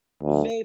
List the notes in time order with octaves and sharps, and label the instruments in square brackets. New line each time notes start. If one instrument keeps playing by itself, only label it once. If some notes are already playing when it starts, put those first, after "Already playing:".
[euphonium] D2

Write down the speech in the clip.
They